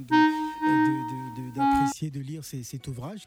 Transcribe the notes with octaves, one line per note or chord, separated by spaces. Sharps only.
D#4
D#4
C#4